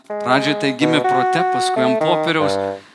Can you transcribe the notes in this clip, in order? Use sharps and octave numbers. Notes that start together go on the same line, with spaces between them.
G#3
B2
F#4
F#4
A3
D#3
G2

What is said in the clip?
pradžioje tai gimė prote, paskui ant popieriaus,